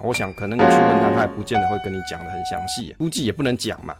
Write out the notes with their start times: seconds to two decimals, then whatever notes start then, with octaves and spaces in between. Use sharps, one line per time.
0.14 D7
0.59 F3 G#3 A#3 C#4 F#4
1.55 F#5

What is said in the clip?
我想可能你去问他，他也不见得会跟你讲得很详细，估计也不能讲嘛。